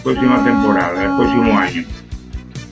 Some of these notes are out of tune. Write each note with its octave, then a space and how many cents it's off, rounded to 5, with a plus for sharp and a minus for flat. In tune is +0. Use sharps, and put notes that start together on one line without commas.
C#4 +5
C#4 +5